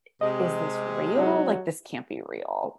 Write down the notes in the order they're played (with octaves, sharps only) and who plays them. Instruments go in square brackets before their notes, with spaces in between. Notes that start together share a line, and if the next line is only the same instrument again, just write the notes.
[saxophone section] C3 G#3 [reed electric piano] D#5
[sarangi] F#3 [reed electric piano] C4 E4 E5